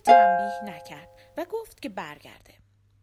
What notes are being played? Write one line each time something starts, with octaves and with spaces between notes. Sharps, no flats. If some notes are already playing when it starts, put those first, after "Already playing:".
C5 F5 G#5